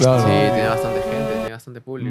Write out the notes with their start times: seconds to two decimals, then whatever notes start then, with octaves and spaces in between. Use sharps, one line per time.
0.14 F#3 E4
0.60 G4
1.07 A3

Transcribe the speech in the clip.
Claro. Sí, Y tiene bastante gente, tiene bastante público.